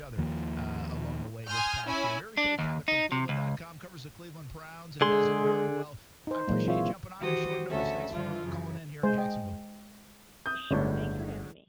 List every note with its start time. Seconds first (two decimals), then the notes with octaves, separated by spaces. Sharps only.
0.18 D#2 D#3 F3 A#3
1.49 G#5 C6 D#6 F6 G6
1.85 C#4 E4 G#5 B5
2.37 D4
2.59 D#2
2.88 D#4
3.12 C3
3.29 C#2
5.01 D3 G#3 G#4 C6
6.27 D#4 C5
6.48 A#2 E3 F#3 G#3 A#3
6.67 E3 C4 F4 C#5 E5
7.19 D#3 E3 F#4 G4 C5 D#6
7.70 D2 C#3 C#4 F#4 A4 E5
8.11 G2 D3 D#3 F3 F4
8.43 F#2 C#3 E3
9.03 G#3 C5 G#5
9.18 C5 D#5 G5
10.46 D#6 G6
10.71 G1 C#2 A2 D3 A4 C#5 D5